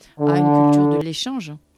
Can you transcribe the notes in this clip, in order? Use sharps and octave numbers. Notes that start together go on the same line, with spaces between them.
D3